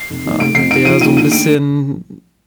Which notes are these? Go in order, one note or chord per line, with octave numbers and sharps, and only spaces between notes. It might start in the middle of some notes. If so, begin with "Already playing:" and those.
Already playing: C7
F1
D#2
A3 D7
F2 C7
D#3 D7
F3 D#7
D#2 D#7
D3 D#7
A3 D7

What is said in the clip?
ähm, der so ein bisschen